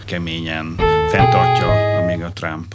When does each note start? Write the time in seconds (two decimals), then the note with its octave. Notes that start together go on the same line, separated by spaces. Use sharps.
0.79 D#2 A3 A4
1.18 B2 G#4 G5
1.68 G#2 E4 D#5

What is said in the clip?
keményen fenntartja, amíg a Trump